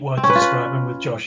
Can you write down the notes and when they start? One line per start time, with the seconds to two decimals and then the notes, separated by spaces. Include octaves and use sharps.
0.17 C4
0.23 C#4
0.30 B4
0.36 F4
0.42 B4